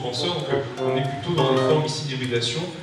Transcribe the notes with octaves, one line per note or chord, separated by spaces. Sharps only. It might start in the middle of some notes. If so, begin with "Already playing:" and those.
Already playing: G5
D3
C#3
C3 F5
C3 C#5
D#5